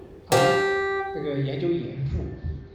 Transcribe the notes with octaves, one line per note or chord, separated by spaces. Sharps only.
G2 F3 G4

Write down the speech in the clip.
啊，这个研究严复。